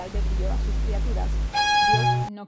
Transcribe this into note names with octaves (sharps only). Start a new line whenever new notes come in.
G#1
G#5
B2